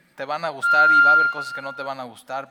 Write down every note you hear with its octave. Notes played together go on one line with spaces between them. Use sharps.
F6